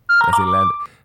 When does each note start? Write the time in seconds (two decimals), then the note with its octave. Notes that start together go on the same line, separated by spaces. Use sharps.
0.09 F6
0.21 A#5
0.33 D6